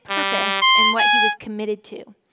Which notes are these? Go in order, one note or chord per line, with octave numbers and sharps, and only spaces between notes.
G3
C6
G#5